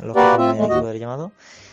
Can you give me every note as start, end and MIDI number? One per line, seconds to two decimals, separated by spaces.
0.16 0.35 58
0.16 0.35 66
0.16 0.35 67
0.16 0.35 70
0.16 0.35 71
0.16 0.35 74
0.38 0.50 60
0.38 0.50 65
0.38 0.50 76
0.57 0.65 40
0.57 0.65 56
0.57 0.65 57
0.69 0.79 39
0.69 0.79 66
0.69 0.79 75